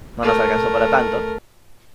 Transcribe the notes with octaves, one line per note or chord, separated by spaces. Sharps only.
A3 A#4